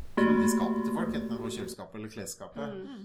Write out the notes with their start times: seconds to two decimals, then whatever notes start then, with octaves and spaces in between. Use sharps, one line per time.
0.17 A3 A#3 F#4 G4